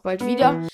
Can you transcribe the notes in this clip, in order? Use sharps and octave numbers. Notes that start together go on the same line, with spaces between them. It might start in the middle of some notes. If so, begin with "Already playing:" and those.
B3
E3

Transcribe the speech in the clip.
bald wieder,